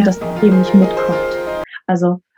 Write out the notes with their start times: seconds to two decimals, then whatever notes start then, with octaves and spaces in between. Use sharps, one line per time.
0.10 A#4
0.21 F2 D#3 D#4 G#4
0.36 F4 A#4
0.51 G#4 C5
0.67 F4 A#4
0.82 D#4 G#4
0.97 G#4 C5
1.12 F4 A#4
1.47 D#4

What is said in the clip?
ja. das eben nicht mitkommt. Also